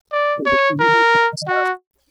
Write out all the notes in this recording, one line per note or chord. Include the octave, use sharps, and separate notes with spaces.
D5
C#5
A#4
F#4